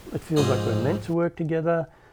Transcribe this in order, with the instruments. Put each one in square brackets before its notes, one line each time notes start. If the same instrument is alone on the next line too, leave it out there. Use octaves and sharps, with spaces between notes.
[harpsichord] A#1 G#2 F3 C5 D#5 G#5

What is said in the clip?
It feels like we're meant to work together,